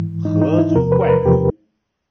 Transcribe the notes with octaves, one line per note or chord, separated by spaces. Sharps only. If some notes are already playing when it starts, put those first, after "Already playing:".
Already playing: G#2 E3
G#2 E3 D#4
D#4
E4
E2 C3 F3 A#4
B4
A#4
B4
E2 C3 F3 G4